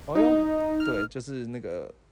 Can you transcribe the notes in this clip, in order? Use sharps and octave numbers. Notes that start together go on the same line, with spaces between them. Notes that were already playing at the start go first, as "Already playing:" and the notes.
D#4
F6